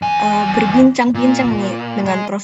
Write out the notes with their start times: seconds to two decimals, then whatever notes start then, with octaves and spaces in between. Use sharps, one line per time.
0.02 E2 G#5
1.14 A#2
2.06 G#3